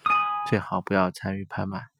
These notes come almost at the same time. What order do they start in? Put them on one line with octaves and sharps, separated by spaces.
D#6 G#5 B5